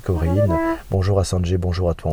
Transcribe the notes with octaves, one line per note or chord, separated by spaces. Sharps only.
D#4
C#4
D5
E4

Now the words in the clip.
Corinne. Bonjour à Sanjay, bonjour à toi.